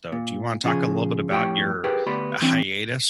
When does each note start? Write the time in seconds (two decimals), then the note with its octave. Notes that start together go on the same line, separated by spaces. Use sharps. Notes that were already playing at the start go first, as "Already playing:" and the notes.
0.12 A#2
0.64 C#3 F3 G#4
1.30 F2 A2 G4 C#5 F#5 G5
1.84 G4 G#4 A#4 B4 G5
2.07 D2 B3 G4 D5 B5 C6
2.42 E3 C4 D4